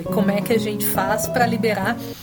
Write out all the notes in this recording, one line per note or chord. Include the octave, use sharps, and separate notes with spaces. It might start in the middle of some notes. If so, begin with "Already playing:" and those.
D#3 F#3 B3 C#5
B2 G#3 C#4
E3 B3 E5
D#5
E5
B2 F#3 B3 F#5
A#2 A#3 C#4